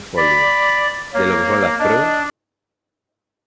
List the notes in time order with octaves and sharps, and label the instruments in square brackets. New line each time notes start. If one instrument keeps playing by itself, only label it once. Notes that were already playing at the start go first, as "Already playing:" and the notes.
[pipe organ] D5 [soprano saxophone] B5
[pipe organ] A#3 [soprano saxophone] C#5
[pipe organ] D4 [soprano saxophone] D#5